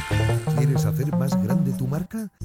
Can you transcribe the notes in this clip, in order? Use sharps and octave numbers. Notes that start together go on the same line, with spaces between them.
G#2
A2
A#2
D#3
D3
D#3
F3
F#3
F#3